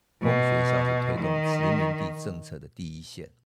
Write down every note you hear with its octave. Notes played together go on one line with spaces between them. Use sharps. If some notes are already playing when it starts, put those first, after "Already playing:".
B2
D#3